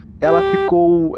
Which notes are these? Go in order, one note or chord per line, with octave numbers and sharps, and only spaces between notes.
G4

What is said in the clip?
ela ficou.